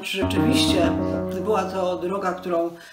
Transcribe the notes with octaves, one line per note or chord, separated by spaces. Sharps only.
F#2
D#3
D#3
F#2
F#2
F#3
F#3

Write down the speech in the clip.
czy rzeczywiście była to droga, którą